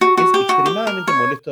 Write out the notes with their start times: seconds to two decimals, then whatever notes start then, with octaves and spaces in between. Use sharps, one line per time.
0.01 F#4
0.17 F#4
0.34 G4
0.49 F#4
0.66 G4
0.87 A#4
1.07 C#5